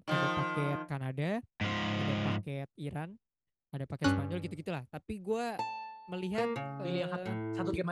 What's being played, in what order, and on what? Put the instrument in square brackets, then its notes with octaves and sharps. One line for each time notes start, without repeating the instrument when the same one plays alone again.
[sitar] D#3 F3
[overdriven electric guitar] G#2 F3
[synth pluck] G2 C#4 F#6
[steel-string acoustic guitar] A5
A#3
C#3
A2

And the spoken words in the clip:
Ada paket Kanada, ada paket Iran, ada paket Spanyol gitu-gitulah. Tapi gua melihat Pilih yang eh, Satu game